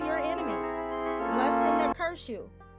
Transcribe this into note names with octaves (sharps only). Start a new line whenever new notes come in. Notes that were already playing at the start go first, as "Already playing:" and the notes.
Already playing: C#4 F4 A4 F6
C4 E4 G#4 E6
C#6
A#5
B5
C6
C#6
A#3 C#4 F4 A4 F6
F#6
C#6